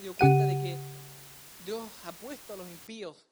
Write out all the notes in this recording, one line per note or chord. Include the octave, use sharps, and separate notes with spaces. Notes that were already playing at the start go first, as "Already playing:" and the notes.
C#3 G4 F#5 D#7